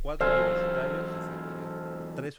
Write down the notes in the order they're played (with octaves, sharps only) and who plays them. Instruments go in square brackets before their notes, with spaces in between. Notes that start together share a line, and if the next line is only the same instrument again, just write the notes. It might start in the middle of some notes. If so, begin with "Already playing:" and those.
[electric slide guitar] E2 F#3 C#5 [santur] A4 F5 G#5 [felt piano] C5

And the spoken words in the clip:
cuatro universitarios, exactamente. tres